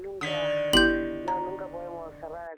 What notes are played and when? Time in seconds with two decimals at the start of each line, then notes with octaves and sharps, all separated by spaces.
0.21 D3 D#3 D#6 B6
0.73 G1 B3 E4 G4 G6 F#7
1.28 A#5